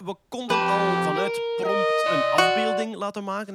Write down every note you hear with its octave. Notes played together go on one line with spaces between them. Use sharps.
F2 G4 B4 A5
A#4
D#5
D5 C6
F#4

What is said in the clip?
We konden al vanuit prompt een afbeelding laten maken.